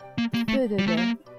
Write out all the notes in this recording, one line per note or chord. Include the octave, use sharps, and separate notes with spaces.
A#3
A#3
A3
G3
A3
A#3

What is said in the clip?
对对对，